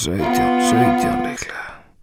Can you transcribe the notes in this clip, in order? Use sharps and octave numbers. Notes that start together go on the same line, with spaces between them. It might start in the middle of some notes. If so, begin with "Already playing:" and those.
B3 F4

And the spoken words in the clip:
17, 17 líklega.